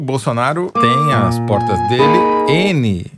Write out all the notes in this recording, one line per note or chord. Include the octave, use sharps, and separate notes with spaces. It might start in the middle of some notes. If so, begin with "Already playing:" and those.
A#3 D6
A#2
G#5
A#3 D#4 G#4 B5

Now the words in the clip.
Bolsonaro tem às portas dele N